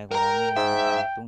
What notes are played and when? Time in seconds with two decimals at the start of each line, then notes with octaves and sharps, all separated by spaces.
0.11 A#4 G5 A#5
0.56 G#2 E5